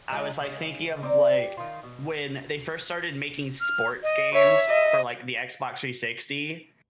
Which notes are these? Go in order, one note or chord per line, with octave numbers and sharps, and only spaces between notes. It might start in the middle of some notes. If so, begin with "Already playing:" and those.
F3 G#3 F5 A#5
C#3 G#3
C4 D5 D#5 A#5
G4
D#3 F4
B2
F6
D#5
C#5 E5
D#5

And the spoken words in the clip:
I was like thinking of like when they first started making sports games for like the Xbox 360,